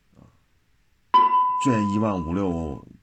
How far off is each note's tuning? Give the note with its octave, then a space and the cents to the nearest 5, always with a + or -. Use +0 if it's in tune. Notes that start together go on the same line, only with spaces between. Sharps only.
B5 +25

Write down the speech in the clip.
这一万五六，